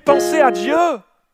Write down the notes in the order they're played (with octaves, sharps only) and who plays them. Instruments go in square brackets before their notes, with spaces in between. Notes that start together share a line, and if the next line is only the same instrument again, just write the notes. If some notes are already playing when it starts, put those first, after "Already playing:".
[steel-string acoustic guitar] G#3 [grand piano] F4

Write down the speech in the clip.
pensées à Dieu.